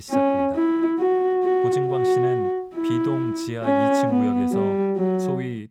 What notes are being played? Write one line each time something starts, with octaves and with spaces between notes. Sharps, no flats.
C#4
E4
F#4
F#4
F#4
E4
C#4
B3
G3
F#3